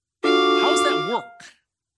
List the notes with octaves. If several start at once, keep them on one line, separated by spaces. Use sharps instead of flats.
D4 F4 F#4 A4 F5 D6